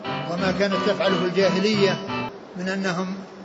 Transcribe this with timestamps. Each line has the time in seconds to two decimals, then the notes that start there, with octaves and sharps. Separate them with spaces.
0.05 D3 G3 C4 E4 G4
0.38 E2 D3 F#3 C4
0.72 F#3 C4 F#4 B4 D5
1.06 F#3 B3 E4 B4 D5
1.40 F#3 A3 E4
1.74 D3 F#3 A3 E4
2.08 B2 G3 D4 A4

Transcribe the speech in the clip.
وما كانت تفعله الجاهلية من أنهم